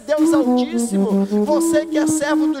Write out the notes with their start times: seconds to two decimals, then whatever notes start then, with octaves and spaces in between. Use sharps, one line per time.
0.18 D#4
0.26 E4
0.34 D#4
0.45 B3
0.71 A#3
0.90 G3
1.10 G3
1.30 G#3
1.49 E4
1.89 D#4
2.28 D#4